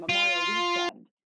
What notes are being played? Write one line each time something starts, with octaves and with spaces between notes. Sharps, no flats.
F4